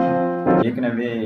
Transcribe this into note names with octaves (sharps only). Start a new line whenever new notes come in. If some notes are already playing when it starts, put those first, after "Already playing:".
Already playing: F3 C4 F4
D#3 F#3 C4 F4 A4